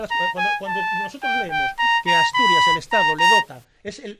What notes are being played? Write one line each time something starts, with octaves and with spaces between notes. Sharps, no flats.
A#5
G#5
A5
G5
G5
A#5
A#5
B5
A#5
A#5